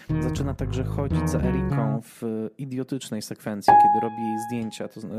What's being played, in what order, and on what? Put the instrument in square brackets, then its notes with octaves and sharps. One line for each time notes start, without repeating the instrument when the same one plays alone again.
[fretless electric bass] E1 D#3
F1
G#1
E2 D#3
C#2 F#3
C#3
[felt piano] G#5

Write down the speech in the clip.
zaczyna także chodzić za Eriką w idiotycznej sekwencji, kiedy robi jej zdjęcia e,